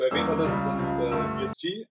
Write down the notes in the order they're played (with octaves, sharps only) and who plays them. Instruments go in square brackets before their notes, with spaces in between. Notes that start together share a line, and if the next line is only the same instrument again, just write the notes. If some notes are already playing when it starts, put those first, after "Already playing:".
[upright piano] E2 E3 G3 A#3 C#4 E6
C#2 C#3 G3 C#4
C#2 C#3 F3
G2 D3 A3 E6